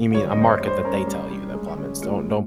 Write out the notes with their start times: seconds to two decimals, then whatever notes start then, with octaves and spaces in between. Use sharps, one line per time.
0.14 G3 C#5
0.32 D#5
0.37 G2 C5
0.49 C#5
0.60 G3
0.67 C5
0.84 C#4 A#4
1.07 G3
1.30 G3
1.53 G#3
1.77 C#4
2.00 G#3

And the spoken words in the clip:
You mean a market that they tell you that plummets. Don't don't